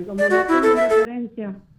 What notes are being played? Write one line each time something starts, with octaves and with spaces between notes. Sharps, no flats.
D5
F#4
E4
A4
E5
A4